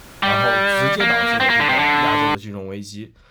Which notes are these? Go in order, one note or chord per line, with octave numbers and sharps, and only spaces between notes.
G3
A#3
C4
A#3
D3
C3
D3